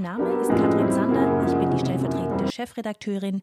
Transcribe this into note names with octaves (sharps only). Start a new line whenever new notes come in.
F#3 B3 D4 G4 A#4
A2 F3 G#3 C#4
G3 C4 E4
F#2 C#3 F#3 A#3
C#3 F3 G#3 C#4 F#4
C3 E3 G#3
F#2 D3 F#3 A#3
G3 C4 E4 G4 A#4